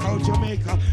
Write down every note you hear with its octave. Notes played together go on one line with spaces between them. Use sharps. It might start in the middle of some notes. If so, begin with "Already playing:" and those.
Already playing: E2 C#6
C#3 E3
A#5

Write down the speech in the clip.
out Jamaica.